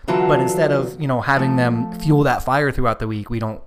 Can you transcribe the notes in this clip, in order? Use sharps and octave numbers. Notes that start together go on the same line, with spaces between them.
D3 E3 F#3 F4 A5
F3 A3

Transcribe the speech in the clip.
but instead of you know having them fuel that fire throughout the week we don't